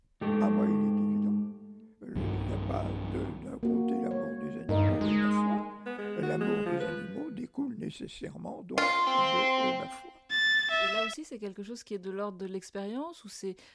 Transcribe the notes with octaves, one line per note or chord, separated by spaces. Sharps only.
G#2 A3 G4
B1 G2 D#3 G3
A#3 F#4
C#5
G2 D#4 A#4 D#5
G#3
B3
G#3
F#4
G#3
F3
B4
F4 C6
C4
A6
E5